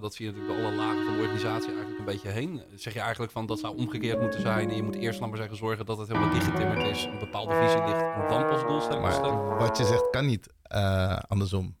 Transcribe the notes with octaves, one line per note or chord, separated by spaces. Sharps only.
D#4 F#4
D#4
D#4
A3
C#5
G3
F4
E2 D#3 B5 D6
F#2
F#4 C#5
B3 B4 D7 F7
E3
E3
D#3
A#2
C#3
A2
B4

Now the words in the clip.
Dat zie je natuurlijk door alle lagen van de organisatie eigenlijk een beetje heen. Zeg je eigenlijk van dat zou omgekeerd moeten zijn. En je moet eerst, laat maar zeggen, zorgen dat het helemaal dichtgetimmerd is. Een bepaalde visie ligt en dan pas doelstellingen Maar stellen. wat je zegt kan niet eh, andersom.